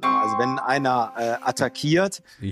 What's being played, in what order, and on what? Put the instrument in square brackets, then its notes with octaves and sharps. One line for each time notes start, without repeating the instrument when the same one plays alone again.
[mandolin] C4 C6 C#6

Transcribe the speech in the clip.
Ne? Also wenn einer äh, attackiert